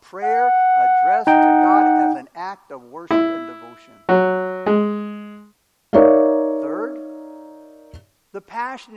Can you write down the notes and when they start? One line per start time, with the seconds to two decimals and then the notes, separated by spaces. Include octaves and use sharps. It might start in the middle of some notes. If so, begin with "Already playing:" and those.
0.24 F#5
1.27 D#4 F#5 G5
3.11 E4
4.09 F#3
4.66 G#3
5.93 D#4 A#4 C#5 D5 E5 F5